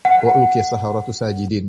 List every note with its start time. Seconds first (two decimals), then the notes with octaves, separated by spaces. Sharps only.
0.05 F#5